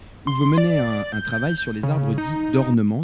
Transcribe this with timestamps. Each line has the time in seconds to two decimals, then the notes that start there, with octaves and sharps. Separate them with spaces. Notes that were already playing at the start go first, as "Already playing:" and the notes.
0.27 C6
0.58 D5
1.12 G6
1.83 C#3
2.18 D#4